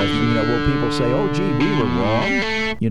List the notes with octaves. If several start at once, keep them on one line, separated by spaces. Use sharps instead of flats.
D3
D3
B2
A2
G3
A3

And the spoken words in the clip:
cases. you know, will people say, "Oh, gee, we were wrong"? You